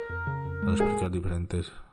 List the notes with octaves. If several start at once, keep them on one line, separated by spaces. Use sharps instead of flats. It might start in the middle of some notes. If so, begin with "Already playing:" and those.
Already playing: A#4
F2
C#3
F2
G#3
A#1 G#4